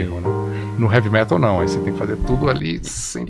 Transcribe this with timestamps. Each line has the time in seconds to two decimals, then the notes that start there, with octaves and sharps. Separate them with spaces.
0.25 G#2 G3 G4 A#4
1.58 F2 D3 G3 G4 A#4
2.24 D4 F4